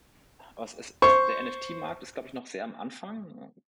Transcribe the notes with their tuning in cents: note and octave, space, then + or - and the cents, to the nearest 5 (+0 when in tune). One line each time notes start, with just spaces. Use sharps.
C5 +0 C#6 +5